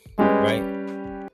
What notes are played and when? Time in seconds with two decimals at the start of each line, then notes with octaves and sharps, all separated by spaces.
0.19 G3 G#3 C#4 G4 B4